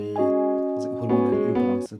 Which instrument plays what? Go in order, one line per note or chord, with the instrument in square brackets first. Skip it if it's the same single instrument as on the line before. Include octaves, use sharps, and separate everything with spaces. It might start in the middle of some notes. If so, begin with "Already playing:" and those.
Already playing: [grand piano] G#3
[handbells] C#4 F#4 D#5 G#5
[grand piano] B3 [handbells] C#4 F#4 C#5 G#5
[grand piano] G#3
B3